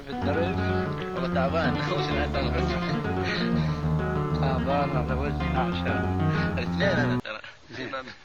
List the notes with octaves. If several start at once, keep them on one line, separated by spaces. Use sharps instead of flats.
B3
F#2 A#3
G#3
F#2
F#3
F#2 G#3
F#3
D3
F#3
F3
F2
F2
D3 B3
D4
D3
F4
D3 F#4
D2 F4
D2
F4
D2
F3 F#4
F4
F3
F4
D3 A#3
F#2 G#3
F#3
F3
G#3
F3 A#3
D#2
D3
D#2
F#3 G#3
D3
D#2
F2 G#3
A#3
F2
D#4
D3 F4
D2
D2
D2
F3 F4
F3
F2
F#2 G#3
F#2
D#3
F2 G#3
F2
F2
B1 G#3
B2